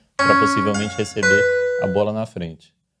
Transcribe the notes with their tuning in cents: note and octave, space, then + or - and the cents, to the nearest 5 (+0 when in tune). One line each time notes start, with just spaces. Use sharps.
C#4 +5
F5 +35
B4 +0